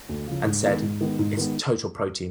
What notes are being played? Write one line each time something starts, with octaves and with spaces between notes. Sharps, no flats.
D2
C#3 F3
G#2
D#3 G#3 B3
G#2
D#3 G#3 B3
G#2
D#3 G#3 B3